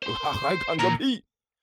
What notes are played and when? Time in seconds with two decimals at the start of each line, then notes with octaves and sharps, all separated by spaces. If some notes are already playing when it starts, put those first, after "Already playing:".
0.02 C5 C6
0.79 A#2 A#5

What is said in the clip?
还还看个屁！